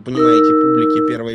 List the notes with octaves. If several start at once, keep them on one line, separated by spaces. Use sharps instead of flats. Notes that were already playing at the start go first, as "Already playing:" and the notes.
D#4 A#4 E6